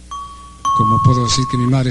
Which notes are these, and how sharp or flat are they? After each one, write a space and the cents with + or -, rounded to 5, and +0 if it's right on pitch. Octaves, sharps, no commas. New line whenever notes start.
C#6 +30
C#6 -15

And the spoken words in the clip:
Como puedo decir que mi madre